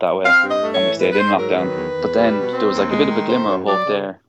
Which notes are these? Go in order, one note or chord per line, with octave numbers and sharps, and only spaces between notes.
C4 F5
G2
D#5
A3
C#5
E3
G#2 B4
B4
G#2 C5
F#3 A#4
D#3 B4
E2
E2
G3
B2
C4
D#2
G#3
D#3
A3 C5
F#2
F#3 D5
C#3